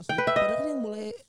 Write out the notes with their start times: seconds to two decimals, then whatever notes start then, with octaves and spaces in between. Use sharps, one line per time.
0.09 G5
0.18 B4
0.27 E5
0.36 D#5